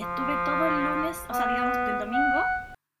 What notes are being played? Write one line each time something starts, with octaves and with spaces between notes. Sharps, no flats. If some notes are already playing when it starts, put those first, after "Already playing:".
F3
B3
F#5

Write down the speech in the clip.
estuve todo el lunes, o sea, digamos, del domingo,